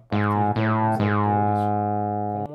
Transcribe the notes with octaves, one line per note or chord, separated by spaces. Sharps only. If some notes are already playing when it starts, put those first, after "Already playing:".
G#2
A2
G#2